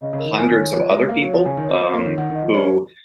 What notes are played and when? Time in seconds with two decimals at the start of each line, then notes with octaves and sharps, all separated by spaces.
0.01 C#3 D#5
0.13 C#3
0.19 A#4
0.25 D#3
0.37 F3 G#5
0.49 D#3
0.55 C#5
0.61 D#3
0.72 F3 C#5
0.91 G#3 A#4
1.09 A#3 F5
1.22 F#3
1.27 C#5
1.33 F3
1.45 C#3 G#5
1.57 D#3
1.63 C#5
1.69 C4
1.81 C4 F5
1.94 A#3
1.99 C#5
2.06 D#3
2.18 D#3 F#5
2.30 D#3
2.35 D#5
2.42 F3
2.54 C#4 C5